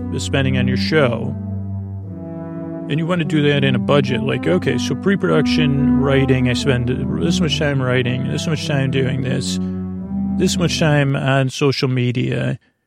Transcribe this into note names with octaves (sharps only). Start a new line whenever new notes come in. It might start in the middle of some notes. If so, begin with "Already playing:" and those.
Already playing: F#2 B3
G3
G2 A3
F#2 E3
G2 F#3
G3
A3
G2 C4
B3
B3
E2 B2
B3
C4
B3
E2 B2 A3
G3
F#3
D3
G2
E3
E3
F#2
F#3
F#3
E2 C3 G3